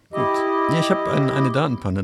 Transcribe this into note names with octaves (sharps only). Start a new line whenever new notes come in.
E4 G4 D#5